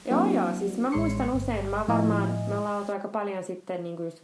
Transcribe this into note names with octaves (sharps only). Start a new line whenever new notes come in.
F#3 A#3 C4 D4 E4 F#4
A1 G#3 C#5 C6 C#7
G1
A2 F3 E4 F4 D#5 G#5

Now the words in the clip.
Joo, joo. Siis mä muistan usein, mä varmaan, me ollaan oltu aika paljon sitten niin kuin just